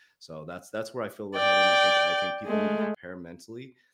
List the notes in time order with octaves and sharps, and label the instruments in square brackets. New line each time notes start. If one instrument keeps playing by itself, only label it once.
[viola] D5 G5
G#3 A3